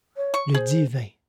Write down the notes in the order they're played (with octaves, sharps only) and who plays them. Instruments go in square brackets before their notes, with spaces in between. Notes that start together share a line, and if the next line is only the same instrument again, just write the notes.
[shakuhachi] C#5
[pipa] C#6
[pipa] G#4 [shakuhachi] C5